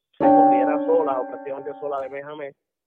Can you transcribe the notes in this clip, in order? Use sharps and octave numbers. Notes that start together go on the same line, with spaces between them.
C#4 D4 G5